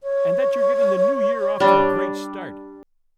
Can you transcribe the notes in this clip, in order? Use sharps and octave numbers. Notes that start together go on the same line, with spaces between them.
C#5
G3 D4